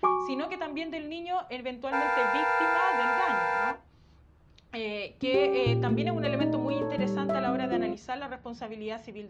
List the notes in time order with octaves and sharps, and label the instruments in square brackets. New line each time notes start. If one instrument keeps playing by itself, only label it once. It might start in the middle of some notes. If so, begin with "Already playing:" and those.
[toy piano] F#4 G#5 C#6 D6
[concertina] A#4 B4 F5 G5 A5
[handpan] C#4
G4
A#2
A3
D5
D#4
C#5
A4
G3
E5
C4
F4